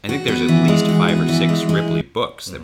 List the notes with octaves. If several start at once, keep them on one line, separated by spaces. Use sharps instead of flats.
F#4
B3
E3
G#3
F#4
B3
E3
G#3
G#3